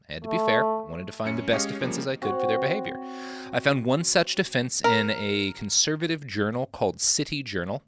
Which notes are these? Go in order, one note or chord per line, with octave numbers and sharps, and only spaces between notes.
A3
F#2 C#4 C#7
G#3 C#4 G4 C#5 D#5 F5
F3 G3 G#3 A#3 C#4
C4 F#4 C#5 F#5
A#4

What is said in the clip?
I had to be fair. I wanted to find the best defenses I could for their behavior. I found one such defense in a conservative journal called City Journal.